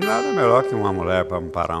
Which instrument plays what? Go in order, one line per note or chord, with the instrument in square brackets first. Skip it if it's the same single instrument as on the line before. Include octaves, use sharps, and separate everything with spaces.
[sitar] G4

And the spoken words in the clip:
nada melhor que uma mulher para amparar